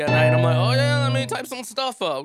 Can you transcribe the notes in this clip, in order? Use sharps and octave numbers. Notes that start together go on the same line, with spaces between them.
B2 A5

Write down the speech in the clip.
at night, I'm like, oh yeah, let me type some stuff up.